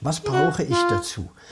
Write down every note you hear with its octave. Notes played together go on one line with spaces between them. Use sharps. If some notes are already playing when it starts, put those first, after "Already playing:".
G#4
F#4
F4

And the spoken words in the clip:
Was brauche ich dazu?